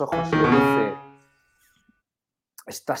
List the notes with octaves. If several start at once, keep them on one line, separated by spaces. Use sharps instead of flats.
E3
D#3
B2
C#3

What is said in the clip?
ojos y le dice, ¿estás